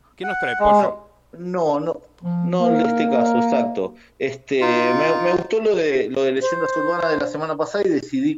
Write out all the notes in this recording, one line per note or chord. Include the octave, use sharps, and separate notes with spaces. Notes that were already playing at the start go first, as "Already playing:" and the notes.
F#5
G#3
F3
A#3 A#4
D#4 F4
C5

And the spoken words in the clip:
¿Qué nos trae Pollo? No, no, no de este caso, exacto. Este, me, gustó lo de lo de leyendas urbanas de la semana pasada y decidí